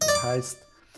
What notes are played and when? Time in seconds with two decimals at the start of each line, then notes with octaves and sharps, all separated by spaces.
0.02 D#5
0.08 D5
0.15 D6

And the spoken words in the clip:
Das heißt,